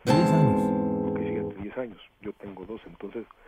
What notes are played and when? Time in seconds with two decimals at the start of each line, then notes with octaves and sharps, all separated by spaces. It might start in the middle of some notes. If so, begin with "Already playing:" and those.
0.07 E2 G#2 G#3 C4 A5